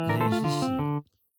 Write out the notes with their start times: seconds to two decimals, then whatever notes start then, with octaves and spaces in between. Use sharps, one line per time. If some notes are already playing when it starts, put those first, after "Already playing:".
Already playing: E3
0.09 D3 A#4 D5
0.21 A4 C5
0.26 A3
0.32 F4
0.44 D3 F4
0.62 C4
0.79 D3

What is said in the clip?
Eh, Hissler.